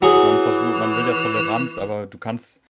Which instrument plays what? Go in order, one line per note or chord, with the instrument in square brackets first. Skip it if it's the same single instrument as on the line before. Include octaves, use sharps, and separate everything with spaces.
[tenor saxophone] E3 [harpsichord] F#3 G#4